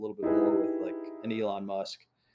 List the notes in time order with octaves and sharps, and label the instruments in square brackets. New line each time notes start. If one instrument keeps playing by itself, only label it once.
[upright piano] D#4 E4 G4 G#4 B4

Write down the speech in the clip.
little bit more with like an Elon Musk